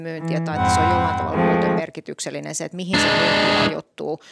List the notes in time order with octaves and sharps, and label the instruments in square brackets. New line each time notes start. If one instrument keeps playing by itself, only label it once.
[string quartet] E3
F2 G#2 C4 F#5 B5
F3 G#3 A3 C4
[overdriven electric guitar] G#3 D4